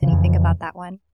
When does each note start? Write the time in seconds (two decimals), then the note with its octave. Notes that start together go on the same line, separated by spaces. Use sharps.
0.02 C#3
0.07 E3
0.12 F2